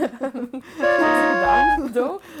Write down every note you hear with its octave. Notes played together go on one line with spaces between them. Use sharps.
F4 C#5 D5
D#4
G1 G#5